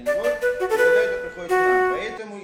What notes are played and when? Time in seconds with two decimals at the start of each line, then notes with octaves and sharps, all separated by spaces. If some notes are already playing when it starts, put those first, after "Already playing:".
0.06 D5
0.24 D5
0.42 B4
0.60 F#4
0.70 A4
0.78 B4
1.49 F#4